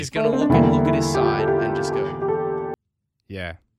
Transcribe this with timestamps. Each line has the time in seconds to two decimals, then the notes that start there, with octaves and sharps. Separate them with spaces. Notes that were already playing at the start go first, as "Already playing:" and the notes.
0.16 A3
0.25 A#3
0.33 C4
0.41 D4
0.49 E2 D3 G3 A#3 E4
0.86 E4
1.14 G4
1.21 F4
1.39 A4
1.47 G4
1.57 F4
1.92 G4
2.22 G4
2.28 A4